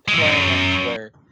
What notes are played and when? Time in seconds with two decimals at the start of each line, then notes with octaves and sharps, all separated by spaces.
0.08 G#3
0.13 E3
0.18 G#2
0.23 F#2